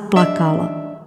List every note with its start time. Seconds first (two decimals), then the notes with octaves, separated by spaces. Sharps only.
0.16 D4 D#5 E5